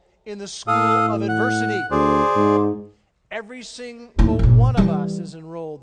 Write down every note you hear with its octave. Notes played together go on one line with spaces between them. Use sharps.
A2 A4 F5 D#6
F#5
D2 G#4 C5 D5
G#2
D#2 A2
G1 A#2
E3 G3